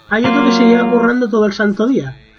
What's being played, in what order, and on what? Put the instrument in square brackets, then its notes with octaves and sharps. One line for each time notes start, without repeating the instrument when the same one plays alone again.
[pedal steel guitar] F#3 A#3 F4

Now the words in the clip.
Hay otro que se lleva currando todo el santo día.